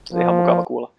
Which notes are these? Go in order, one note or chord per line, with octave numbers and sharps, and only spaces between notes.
F3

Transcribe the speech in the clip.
ihan mukava kuulla.